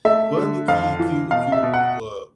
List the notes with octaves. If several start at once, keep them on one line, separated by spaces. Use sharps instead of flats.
A3 E5
D3
F2 F5
E3
B2 F5
E5
B2
F#5